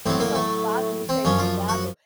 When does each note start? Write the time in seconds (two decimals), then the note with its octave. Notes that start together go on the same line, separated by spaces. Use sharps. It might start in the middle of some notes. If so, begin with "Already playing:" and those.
0.06 A2 F#3 C4
0.20 A#3
0.35 A3
1.09 C4
1.25 F#2 F3 C#4
1.38 F4
1.69 F#4